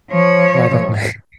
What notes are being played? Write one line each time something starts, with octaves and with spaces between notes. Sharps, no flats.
F3 C#5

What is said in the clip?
มาอ๋อเหรอจากไหน